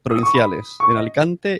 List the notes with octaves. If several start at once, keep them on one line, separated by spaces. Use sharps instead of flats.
D#6
C#6
B5
C#6
D#5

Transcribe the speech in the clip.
provinciales en Alicante